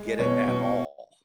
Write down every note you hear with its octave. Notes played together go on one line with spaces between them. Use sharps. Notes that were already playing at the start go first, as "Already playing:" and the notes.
Already playing: G#3
B2 C#5
B2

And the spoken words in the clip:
get it at all.